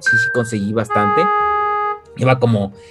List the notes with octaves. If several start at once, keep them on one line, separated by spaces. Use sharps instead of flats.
G6
G#4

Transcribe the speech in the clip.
Sí, sí conseguí bastante. Iba como